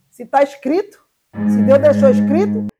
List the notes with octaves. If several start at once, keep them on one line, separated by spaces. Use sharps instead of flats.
G#2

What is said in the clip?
Se está escrito, se Deus deixou escrito,